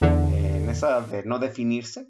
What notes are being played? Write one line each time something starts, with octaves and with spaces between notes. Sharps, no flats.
E2 D3